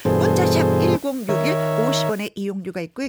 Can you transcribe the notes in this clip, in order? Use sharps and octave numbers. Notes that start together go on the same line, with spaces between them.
G2 B2 E3 G#4 A4 C5
D#3 A#4 C#5 E5